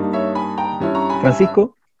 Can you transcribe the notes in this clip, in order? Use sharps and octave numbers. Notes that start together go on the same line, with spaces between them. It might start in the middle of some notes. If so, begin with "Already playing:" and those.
Already playing: G2 G3 A#3 D#4
C#5 E5
G#5 B5
G5 A#5
G2 G3 C#4 E4
A#5 C#6
G#5 B5
E5 G#5
E5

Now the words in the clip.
Francisco,